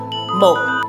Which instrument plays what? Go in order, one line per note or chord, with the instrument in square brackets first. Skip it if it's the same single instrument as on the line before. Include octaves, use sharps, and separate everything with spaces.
[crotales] F#7
D#6
F#7
F#6
G6